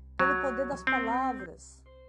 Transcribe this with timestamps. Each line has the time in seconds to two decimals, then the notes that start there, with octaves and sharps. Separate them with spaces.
0.19 F#3
0.87 C4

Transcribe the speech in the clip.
pelo poder das palavras.